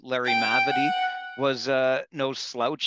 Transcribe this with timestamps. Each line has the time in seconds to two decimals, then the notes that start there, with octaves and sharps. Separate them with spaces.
0.26 G5
0.69 F#5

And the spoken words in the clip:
Larry Mavety was uh, no slouch.